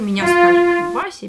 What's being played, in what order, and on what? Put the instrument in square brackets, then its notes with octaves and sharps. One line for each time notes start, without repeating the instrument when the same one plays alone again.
[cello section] F4